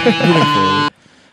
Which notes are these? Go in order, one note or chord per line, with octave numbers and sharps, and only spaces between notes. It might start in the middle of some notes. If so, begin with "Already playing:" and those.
Already playing: E3
D3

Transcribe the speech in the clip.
Anyway. Moving forward,